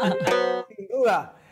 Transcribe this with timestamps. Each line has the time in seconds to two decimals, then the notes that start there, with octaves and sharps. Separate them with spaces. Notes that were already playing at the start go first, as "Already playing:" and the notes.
Already playing: C5
0.27 F#3 B3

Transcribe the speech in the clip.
Sin duda.